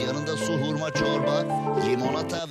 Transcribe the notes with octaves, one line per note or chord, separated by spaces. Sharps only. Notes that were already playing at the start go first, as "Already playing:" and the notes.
Already playing: A2 A3 E4 C5
C5
D3 A3 E4 C5
C5
D5
G5
A4
G4
G2 E3 C4 A4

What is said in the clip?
Yanında su, hurma, çorba, limonata